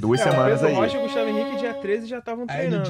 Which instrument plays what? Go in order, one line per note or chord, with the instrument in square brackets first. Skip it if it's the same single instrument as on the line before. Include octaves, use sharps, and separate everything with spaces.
[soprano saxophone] G5
[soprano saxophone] C#4 [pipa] D#5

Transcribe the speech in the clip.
duas É, semanas o Pedro aí. Rocha e o Gustavo Henrique, dia 13, já estavam Aí no treinando.